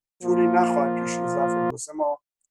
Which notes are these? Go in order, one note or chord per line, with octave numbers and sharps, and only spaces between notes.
A#2 F3 A#3 F4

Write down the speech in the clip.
طولی نخواهد کشید ظرف دو سه ماه.